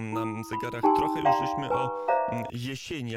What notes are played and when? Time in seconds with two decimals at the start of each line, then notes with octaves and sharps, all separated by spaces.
0.12 E4 D#6
0.53 B5
0.83 D#4 G4 G5 G#5 C6 E6
1.25 D5 F5 G5 A#5 C6
1.70 B4 G#5 A#5 C#6
2.08 C5 D5 E5 F5 A#5 D6